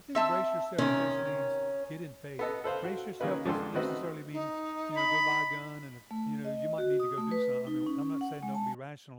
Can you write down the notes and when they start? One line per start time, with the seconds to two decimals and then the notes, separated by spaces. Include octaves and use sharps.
0.15 C4 E5 A5
0.78 C3 D#3 C#4
2.39 B3 A4 D#5
2.64 A4 B4 C5 F5
2.84 F#4
3.20 D#3 A#3 C#4 F4 B4 D#5
3.45 F2 G#2 D4 A4 G5 C6
3.74 D#3 A3 C4 F#4 B4 D#5
4.32 D#4
4.97 B5
6.11 A3
6.45 D#5
6.78 F#4
7.00 D#6
7.18 A3
7.31 B4
7.67 D#4
7.86 C#4
8.21 F#5
8.43 G#3
8.55 A5